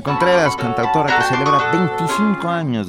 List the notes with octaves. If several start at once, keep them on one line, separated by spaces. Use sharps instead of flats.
C#4 F#4 A4 A5 B5
B5 C#6
C6 D6
B5 C#6
C#4 F#4 A4
A5 B5
D4 F#4 A4 G#5 A#5
G5 A5
C6 D6
C#6 D#6
D4 F#4 A4
C#4 F4 G#4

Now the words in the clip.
Contreras, cantautora que celebra 25 años